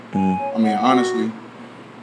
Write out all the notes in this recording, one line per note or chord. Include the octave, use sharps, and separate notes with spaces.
G#5
C#5
F#5
F#4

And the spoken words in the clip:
Mm, I mean, honestly,